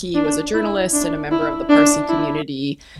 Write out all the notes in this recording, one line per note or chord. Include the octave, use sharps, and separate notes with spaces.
D4
E4
D4
E4
D4
E4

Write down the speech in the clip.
He was a journalist and a member of the Parsi community.